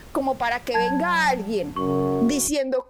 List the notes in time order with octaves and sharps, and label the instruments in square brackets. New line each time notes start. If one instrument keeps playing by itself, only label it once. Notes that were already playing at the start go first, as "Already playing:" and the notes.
[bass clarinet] F#3 [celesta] A5 G#6
[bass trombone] F#2 [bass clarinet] C#3 [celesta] C#6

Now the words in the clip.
como para que venga alguien diciendo